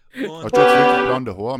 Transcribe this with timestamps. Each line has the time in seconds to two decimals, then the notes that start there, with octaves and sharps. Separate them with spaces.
0.53 B3 C#4 G4 B4